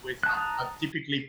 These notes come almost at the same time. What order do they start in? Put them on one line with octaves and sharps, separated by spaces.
F#6 A5 D#6 A#5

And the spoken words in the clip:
with are, are typically